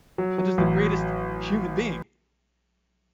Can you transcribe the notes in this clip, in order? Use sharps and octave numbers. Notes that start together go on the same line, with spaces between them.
F#3
F#3
A1